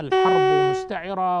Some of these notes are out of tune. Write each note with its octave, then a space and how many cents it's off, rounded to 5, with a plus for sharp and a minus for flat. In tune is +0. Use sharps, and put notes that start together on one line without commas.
F#4 +30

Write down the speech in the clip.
الحرب مستعرة